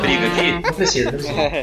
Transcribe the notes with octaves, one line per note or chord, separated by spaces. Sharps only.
F3